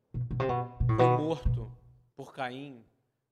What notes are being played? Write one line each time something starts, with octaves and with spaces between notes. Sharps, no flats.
B2
B2
C3
B2
B2
A2
B2
B2